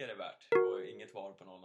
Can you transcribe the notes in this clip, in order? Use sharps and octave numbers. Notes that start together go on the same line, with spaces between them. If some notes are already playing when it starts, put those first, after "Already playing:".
F#4 A#4